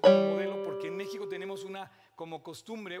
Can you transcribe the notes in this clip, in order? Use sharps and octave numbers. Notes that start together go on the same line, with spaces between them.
G3 C#5 B5